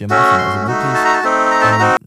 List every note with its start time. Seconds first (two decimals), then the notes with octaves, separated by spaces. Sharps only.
0.10 A3 C#4 F#4
0.38 C6
0.67 A3 D#4 F#4
0.94 A5
1.05 A#5
1.14 A5
1.23 A3 C4 D#4
1.51 A#5
1.61 A5
1.72 A#5
1.79 C4 D#4 F#4